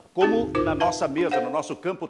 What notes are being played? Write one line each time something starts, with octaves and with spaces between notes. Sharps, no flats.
C4 D#4 F#4 G#4 A5
D#4 F4 A#4 C5 D6
B4 E5 F5 A5
D4
A4 C5 F5 F#5